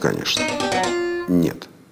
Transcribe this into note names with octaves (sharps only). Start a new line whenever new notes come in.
D#4
D4
G4
F#3
F4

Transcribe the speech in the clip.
конечно. Нет,